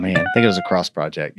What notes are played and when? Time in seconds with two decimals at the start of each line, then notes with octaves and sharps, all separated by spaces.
0.16 D5
0.26 F#5
0.36 F5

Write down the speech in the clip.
man, I think it was a Cross Project.